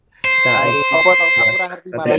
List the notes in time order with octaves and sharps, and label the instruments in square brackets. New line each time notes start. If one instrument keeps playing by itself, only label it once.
[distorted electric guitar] C5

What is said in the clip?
nah, Ayo. Apa tau? Ya, Aku kurang ngerti ada malah.